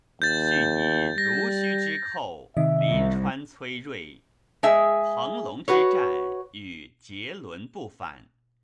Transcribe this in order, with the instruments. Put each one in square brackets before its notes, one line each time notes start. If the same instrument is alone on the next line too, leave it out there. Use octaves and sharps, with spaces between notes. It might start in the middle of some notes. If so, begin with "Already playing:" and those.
[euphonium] D#2 [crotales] G6 A6
[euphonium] G3 [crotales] A#6
[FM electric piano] C3 D#3 D#5 [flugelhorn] E5
[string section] C2
[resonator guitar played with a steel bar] G#3 G#4 E5
F#4 B4 C#5